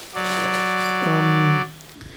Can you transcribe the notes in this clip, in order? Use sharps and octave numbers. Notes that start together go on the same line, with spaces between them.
F#3 D5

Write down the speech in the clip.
Ähm,